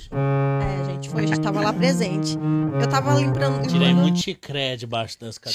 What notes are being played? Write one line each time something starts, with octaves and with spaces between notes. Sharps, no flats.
C#3
D#3
F3
D#3
D#3
C#3
C3
C#3
F3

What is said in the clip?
Só pra avisar. É, a gente foi, a gente tava lá presente. Eu tava limpando. limpando... Tirei muito chicré debaixo das cadeiras.